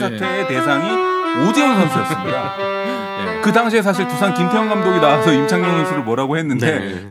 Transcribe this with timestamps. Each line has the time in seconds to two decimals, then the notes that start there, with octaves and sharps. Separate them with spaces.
0.21 C4
0.55 E4
0.88 F#4
1.23 E4
1.56 C4
1.90 C4
2.24 G3
2.57 G3
3.25 A3
3.93 B3
4.60 A3
5.62 F#3